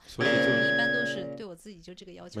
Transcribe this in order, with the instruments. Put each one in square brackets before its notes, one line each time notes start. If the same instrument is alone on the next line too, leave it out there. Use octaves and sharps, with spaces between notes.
[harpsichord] A#2 C#3 [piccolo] G#6